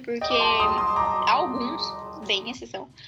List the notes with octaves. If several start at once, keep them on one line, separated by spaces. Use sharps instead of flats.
D#5 G5
D6
A5 C6
C6 D#6
C6 D#6
A#5 D6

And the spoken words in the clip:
Porque alguns, bem exceção,